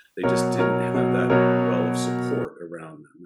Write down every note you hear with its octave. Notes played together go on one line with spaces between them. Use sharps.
B2 F#3 A#4 C#5
B2 F#3 A#4 C#5
B2 F#3
B2 F#3 A#4 C#5